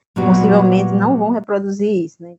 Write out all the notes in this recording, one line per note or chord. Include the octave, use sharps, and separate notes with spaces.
A#2 F#3 G3 B3 F#4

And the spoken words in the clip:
possivelmente não vão reproduzir isso, né?